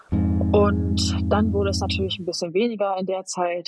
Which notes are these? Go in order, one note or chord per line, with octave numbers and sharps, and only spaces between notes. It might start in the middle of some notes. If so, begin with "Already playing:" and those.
F2 G#2